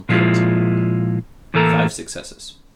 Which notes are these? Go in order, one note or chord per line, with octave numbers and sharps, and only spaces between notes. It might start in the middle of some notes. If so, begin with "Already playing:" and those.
A#2 F3 G#3 E4 F4
A2 E3 A3 A#3 A4 A#5